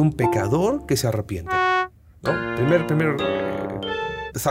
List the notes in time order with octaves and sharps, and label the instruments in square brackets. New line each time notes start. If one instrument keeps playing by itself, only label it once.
[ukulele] F4 A5
[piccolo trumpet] F#4
[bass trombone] A#2 [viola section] F4 [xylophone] F6 F#6 G#6
[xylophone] B5
[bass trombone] G2 [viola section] E3 C#4 [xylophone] G4 C#5 D#6
[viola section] A4 A5 [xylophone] A#4